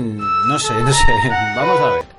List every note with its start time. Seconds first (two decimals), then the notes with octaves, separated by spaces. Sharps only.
0.20 E6
0.63 A4
0.95 A#5
1.30 F#5
1.62 B4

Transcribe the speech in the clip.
no sé, no sé. Vamos a ver.